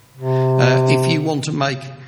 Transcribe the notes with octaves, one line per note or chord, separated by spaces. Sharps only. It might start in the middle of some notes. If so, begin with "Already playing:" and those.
C3